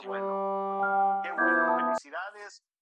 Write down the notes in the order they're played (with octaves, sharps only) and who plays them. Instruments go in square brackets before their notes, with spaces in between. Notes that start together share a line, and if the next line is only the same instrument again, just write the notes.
[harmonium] G3
[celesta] G5 F6
[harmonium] F3 B3 E4 [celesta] D6 G6 G#6
[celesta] E5 A5 D#6